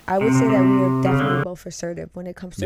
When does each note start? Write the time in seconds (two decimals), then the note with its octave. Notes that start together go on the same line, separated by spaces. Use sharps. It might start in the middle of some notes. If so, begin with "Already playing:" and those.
0.21 C3
0.35 C3
0.50 C3
1.06 C#3
1.20 D3